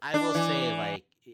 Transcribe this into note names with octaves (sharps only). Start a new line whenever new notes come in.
D4
E3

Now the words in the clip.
I will say, like,